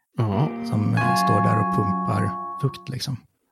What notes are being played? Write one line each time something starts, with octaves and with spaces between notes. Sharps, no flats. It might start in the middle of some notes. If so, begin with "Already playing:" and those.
A#2 A#3 G4
F#2 F4 G#5 C#6